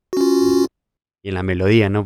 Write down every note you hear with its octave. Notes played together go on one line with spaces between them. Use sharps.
C#4 F4 F#4